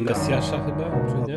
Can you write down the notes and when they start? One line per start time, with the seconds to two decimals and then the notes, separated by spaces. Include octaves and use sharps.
0.14 G#1 F#2 D#3
0.91 C#2 B2 A#3 D#4 F#4